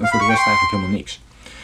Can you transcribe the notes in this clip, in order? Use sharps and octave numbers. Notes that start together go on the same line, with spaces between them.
F5
B5
C#6
G5
C6